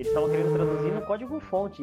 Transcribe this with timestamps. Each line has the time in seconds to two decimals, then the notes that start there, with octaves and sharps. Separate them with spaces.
0.04 A4
0.27 D#3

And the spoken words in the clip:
eles estavam querendo traduzir no código fonte.